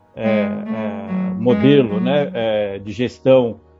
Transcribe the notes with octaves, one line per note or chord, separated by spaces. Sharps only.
G#3
A3
F#3
G#3
F#3